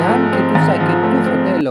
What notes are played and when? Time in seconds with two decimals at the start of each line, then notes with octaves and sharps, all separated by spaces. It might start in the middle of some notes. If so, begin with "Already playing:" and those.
Already playing: G#2 F3
0.09 A3
0.32 C4
0.55 G#2
0.80 F3
1.03 A3
1.26 C4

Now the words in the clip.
anche tu sai che tuo fratello